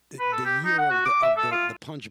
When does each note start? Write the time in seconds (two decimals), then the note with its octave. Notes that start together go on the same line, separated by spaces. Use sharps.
0.20 B4
0.32 A4
0.45 G4
0.65 D#4
0.78 F#5
0.90 F#4
1.06 D6
1.23 E5
1.37 A4
1.52 F4